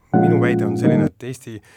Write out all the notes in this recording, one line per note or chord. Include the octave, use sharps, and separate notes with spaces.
A#2 F3 G#3 C#4 F4 F#5
D3 G3 A#3 D#4